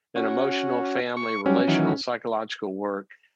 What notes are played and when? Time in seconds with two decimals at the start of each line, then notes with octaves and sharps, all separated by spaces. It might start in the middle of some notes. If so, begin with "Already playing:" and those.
0.16 C#4 F#4
1.17 C#6
1.46 F#3 G3 C#4
1.68 D#3 E3 F#3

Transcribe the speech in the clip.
and emotional, family, relational, psychological work